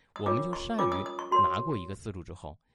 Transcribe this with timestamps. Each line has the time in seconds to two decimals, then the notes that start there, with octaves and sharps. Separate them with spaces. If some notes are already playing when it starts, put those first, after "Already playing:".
0.16 D#6
0.26 C#4 F4 A#4 C#5 D6
0.53 C#6
0.78 C#4 F4 A#4 C#5 D6
0.92 D#6
1.06 D#6
1.19 C#6
1.31 F#4 A#4 C#5 C6